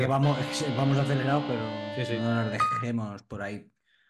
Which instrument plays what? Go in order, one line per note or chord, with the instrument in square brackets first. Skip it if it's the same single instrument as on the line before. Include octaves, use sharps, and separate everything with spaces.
[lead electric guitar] D4 C5
[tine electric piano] D#6